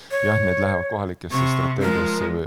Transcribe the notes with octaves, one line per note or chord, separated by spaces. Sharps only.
C#5
C3 C#6
F3 G#3 A#4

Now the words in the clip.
jah, need lähevad kohalikesse strateegiasse